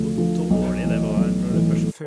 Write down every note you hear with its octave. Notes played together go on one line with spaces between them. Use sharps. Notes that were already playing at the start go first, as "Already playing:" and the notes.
Already playing: D2 D3 F3
D3 F3
B1
A2 E3
B1
A2 E3